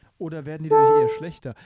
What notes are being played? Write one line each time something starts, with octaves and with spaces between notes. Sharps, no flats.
A4